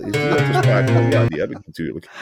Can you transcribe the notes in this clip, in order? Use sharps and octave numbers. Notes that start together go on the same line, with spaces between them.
D3
C#3
C3
A#2
A#2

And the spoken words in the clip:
Is die al te sprake van? Ja, die heb ik natuurlijk.